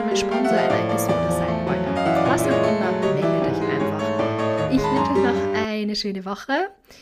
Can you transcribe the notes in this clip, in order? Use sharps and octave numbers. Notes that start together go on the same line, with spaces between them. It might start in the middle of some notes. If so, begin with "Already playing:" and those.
Already playing: G#3 A#3
G3
A3 F5 G5
E5 F#5
F3
D#5 F5
A2 D5
A#3 D5
E2 D5
F3
A3
F#3
F#2
D#5 F5
E3 E5 F#5
D5
A#2 C#5 D#5
D5 E5
G#3
C#5 D#5
A3
F#3
G3 C#5 D#5
E3 D5 E5
G#2
G#3
G#2 C#5
A3 C#5
A2 D5
A3 C#5 D#5
D#2 C#5 D#5
G#3
A5 B5
F#2 A#5 C6
G3
G2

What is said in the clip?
einmal Sponsor einer Episode sein wollt, was auch immer, meldet euch einfach. Ich wünsche euch noch eine schöne Woche